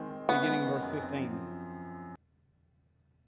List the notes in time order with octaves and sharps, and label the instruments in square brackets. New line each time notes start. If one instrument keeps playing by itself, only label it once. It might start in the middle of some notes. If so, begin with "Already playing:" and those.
Already playing: [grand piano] D#3 G#3 C4
G#3
[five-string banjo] B3 [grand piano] C#4
[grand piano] G#3
D#3
F#2
C4
F3